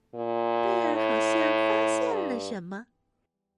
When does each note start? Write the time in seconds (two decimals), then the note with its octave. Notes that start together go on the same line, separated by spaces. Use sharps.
0.14 A#2
0.94 A2
2.13 G2